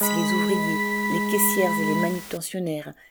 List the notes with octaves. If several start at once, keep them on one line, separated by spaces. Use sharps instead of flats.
G#3 B5 B6